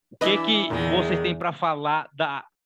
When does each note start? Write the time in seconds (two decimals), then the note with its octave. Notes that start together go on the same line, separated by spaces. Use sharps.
0.21 E3 D4 E4 B4 D#5 E5
0.70 E2 A#2 D#3 G#3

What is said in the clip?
O que que vocês têm para falar da